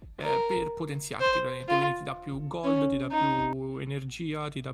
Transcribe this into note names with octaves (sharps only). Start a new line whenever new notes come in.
A#4
C5
F4
C#4
D#4